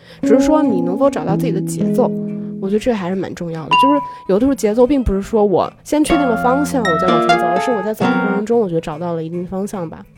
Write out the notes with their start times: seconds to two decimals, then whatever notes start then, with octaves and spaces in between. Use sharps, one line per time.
0.23 C#4
0.70 B3
1.29 E3
1.81 G#3
3.71 B5 F7
6.10 F2 C#5 F5
6.85 E5 A#6
7.08 A#3 F4 D5
7.29 G#4 F5
7.56 A4
8.01 F#3 B3 C4 A#4